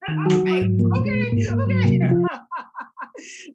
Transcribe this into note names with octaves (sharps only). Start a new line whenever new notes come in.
D#3
F#3 F#4
F#3
G#2
F3 A#3
A#2
G#3
A#2
G#2 A#3
G#2
F#3
C3 A#3
F3
F4